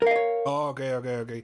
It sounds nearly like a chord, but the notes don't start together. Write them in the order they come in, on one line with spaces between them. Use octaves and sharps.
A#4 F5 D#5 C#5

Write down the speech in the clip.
ok, ok, ok.